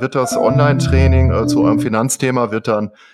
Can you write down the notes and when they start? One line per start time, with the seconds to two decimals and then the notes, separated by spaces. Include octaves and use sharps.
0.24 F5
0.31 B3 E5
0.50 C3
0.69 E3
0.88 E2
1.06 B2
1.24 B2
1.43 D4
1.62 B2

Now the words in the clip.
wird das Online-Training äh, zu eurem Finanzthema wird dann